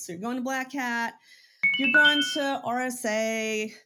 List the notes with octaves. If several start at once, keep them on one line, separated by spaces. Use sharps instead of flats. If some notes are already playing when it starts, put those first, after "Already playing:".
C#7
F#7
E7
F#6
G7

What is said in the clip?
So you're going to Black Hat. You're going to RSA.